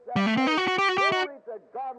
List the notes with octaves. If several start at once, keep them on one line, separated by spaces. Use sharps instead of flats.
G3
A3
C4
D#4
F#4
F#4
G4
F#4
G4
F#4